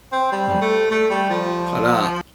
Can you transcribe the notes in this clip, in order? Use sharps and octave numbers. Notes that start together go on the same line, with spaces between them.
C4
G3
A3
A3
G3
F3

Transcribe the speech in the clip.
うん。から